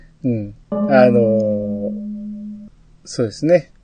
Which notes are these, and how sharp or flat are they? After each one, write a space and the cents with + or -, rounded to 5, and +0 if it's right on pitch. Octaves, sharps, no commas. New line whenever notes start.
G#3 +15 D5 +15